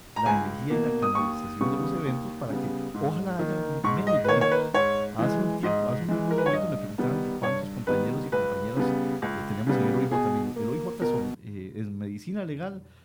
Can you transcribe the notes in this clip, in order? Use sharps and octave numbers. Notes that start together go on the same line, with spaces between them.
A#5
C#2 G#5
B2 A#3
D#6
D#2 C#6
C#3 G3 B3 C#6
D#2
C#3 G3 B3
G#2
D#3 A#3
G#2 C#6
D#5
B4
D#3 A#3 C#5
C#5
B4
G#2 C#5
E3 G#3
G#2 D#5
E3 G#3
A#4
B4
C#5
G2 D#5
D#3 G3 B3
G2 C#5
D#3 G3 B3 B4
C#2 B4
C#3 G3 B3
C#2
C#3 G3 B3
B2 G#4
A#3
B2 A#4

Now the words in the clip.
la energía y la canalización de los eventos para que ojalá haya menos delitos. Hace un tiempo, hace unos momentos me preguntaban que cuántos compañeros y compañeras eh, tenemos en el OIJ. El OIJ son, eh, es medicina legal,